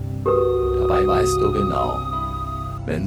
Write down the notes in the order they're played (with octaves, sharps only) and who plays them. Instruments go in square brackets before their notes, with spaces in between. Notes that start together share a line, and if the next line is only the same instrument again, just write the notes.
[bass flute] F#4 [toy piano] G4 A#4 B4 [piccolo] D#6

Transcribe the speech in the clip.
Dabei weißt du genau, wenn